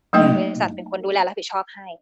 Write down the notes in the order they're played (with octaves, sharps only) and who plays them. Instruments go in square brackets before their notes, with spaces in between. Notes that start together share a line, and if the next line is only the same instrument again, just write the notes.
[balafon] F#3 A3 A#3 D#4 D#5 G5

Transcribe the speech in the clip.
อืมบริษัทเป็นคนดูแลรับผิดชอบให้